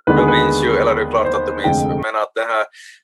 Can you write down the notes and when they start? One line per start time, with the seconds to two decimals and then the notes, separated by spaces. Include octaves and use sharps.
0.07 D#2 D3 G#3 B3 B4
0.18 G#4
0.28 B4
1.25 C5
1.64 F1 F2 D3 G#3 G5